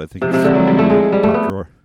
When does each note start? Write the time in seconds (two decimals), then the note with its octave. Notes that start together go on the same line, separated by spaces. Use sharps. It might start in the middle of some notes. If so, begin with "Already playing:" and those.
0.22 C3 F3 G#3 C4 E4
0.33 C3
0.44 D3
0.55 F#3
0.67 G3
0.79 A3
0.90 G#3
1.12 G3
1.23 A3
1.34 B3